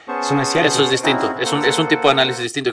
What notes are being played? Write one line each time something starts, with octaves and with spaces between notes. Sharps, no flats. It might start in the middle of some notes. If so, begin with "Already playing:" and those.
B3 C#4 G#4 C5 A5 C#6
C4 C#4 D#4 E4 F#4 G#4
A#3 A4 C5 F#5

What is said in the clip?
eso no es cierto. Eso es distinto. Es un, es un tipo de análisis distinto.